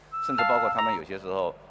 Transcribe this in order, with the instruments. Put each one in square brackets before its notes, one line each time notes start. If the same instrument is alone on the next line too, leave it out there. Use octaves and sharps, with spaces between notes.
[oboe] E6
[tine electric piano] F5 A5 F6
A#5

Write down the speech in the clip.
甚至包括他们有些时候